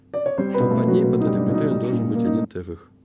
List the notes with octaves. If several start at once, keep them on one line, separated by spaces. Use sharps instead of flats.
D5
C#5
G3 C4 C5
B3 B4
B2
A3 A4
A#3
F#3 F#4
B2
D#4
G3
D4
B2
D#4
G3
A#2
A#3
D#4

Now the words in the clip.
то под ней, под этой плитой, он должен быть один тефах.